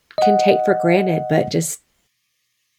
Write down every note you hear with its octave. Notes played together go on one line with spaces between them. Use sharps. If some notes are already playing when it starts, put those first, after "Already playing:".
D#5 F#5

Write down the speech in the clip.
can take for granted, but just